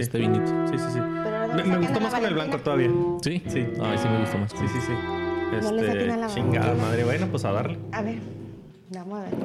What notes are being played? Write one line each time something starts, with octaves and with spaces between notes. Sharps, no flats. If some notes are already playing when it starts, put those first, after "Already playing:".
E3 E4 F#4
F3
G2 A#2 E3 E5
D#3 B3 G#4 C#5
F2 F3 E4 G4
G#2 C3 E3